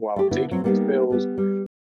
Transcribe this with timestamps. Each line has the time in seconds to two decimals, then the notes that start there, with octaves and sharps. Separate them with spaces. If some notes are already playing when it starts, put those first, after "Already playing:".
0.16 A3 G4
0.31 D3 B3 E4
0.51 F#3 C4
0.64 G3 A#3 B3 D#4 G4
1.10 G3 B3 G4
1.38 G3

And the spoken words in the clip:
while I'm taking these pills.